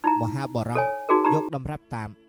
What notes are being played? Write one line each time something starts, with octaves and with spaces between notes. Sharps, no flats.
D#4 E4 A#5
A4 C#5 G#5
D#4 F#4 G#4 A#4
D#4 G4 A#5